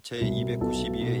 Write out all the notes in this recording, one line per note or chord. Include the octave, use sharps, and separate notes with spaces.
C2 B2
B1 B2 A4
B2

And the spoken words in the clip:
제292회